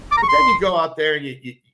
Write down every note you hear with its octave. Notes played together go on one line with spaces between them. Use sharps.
D6
A#5
C#6
C6